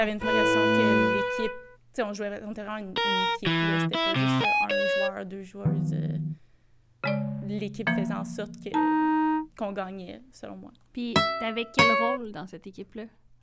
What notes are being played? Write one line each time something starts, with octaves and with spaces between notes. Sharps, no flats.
A2 B4
A#4
E3
E4
C3
A#4 G#5
C#5
D#3 F3 F#3 B3
C#3 G#3 D5
E3 F3 A#3
D#4 A5
E5
C#5